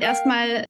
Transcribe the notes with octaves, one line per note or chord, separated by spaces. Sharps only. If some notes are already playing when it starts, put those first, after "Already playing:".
A#4 F5 G5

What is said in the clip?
erstmal